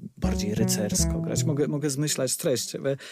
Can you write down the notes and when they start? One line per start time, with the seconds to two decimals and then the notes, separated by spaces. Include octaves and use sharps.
0.23 C#2 F#3
0.57 E3
0.61 B2 F#3
0.92 F#3
0.98 C#2 E3
1.37 B2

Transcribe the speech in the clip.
bardziej rycersko grać. Mogę, mogę zmyślać treść,